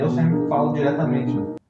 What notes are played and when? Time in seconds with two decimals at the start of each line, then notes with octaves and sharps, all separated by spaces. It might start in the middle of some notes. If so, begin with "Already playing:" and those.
0.06 B2
0.30 A#3 D#4
0.54 B2
0.78 A#3 D#4
1.03 B2
1.27 A#3 D#4